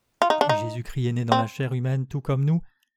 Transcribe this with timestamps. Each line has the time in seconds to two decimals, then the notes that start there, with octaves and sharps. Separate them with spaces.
0.22 F4
0.30 D#4
0.41 D4
0.49 D#4
1.32 C4